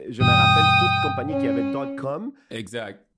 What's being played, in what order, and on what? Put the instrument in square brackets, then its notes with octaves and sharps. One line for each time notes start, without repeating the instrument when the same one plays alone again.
[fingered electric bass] G2 B2 E3 [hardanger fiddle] G5 D#6
[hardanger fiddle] C#4